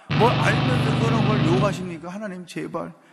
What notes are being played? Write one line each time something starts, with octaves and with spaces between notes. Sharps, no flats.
D2 B2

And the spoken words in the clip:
뭘 알면서 그런 걸 요구하십니까? 하나님 제발